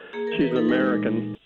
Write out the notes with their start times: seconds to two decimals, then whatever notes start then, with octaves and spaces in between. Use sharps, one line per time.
0.13 A#3 G#4
0.27 A#4
0.32 E3
0.41 B4
0.51 D#4 A4
0.69 G#3 A#4
0.88 A#2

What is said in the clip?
she's an American.